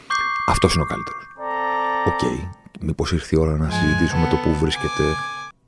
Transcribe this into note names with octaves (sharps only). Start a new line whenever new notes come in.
C#6 D6 G6 C7
C4 A4 D5 A#5
G2 F3 G#3 G#5
C#3 B3 A4
G#5 D6